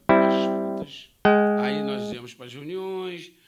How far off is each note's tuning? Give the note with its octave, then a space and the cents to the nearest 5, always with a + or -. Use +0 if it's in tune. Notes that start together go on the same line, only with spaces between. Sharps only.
G3 +0 C4 -10 E4 +0
G#3 +0 G5 -45